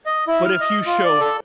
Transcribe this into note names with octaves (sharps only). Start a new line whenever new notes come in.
D#5
E4
F6
D#5
F4
D5
A4